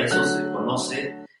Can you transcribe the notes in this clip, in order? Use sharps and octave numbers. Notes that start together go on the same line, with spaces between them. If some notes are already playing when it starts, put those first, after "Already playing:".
D3 F#3 A3 F#6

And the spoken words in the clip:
eso se conoce